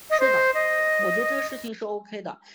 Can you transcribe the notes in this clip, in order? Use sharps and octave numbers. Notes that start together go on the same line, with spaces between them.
D#5
C5
D#5